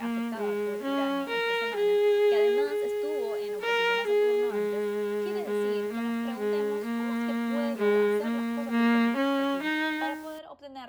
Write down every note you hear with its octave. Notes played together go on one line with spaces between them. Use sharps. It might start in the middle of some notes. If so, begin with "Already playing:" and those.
Already playing: A#3
G#3
C#4
A#4
G#4
G#4
A#4
G#4
G#3
G#3
A#3
G#3
A#3
G#3
A#3
A#3
C#4
D#4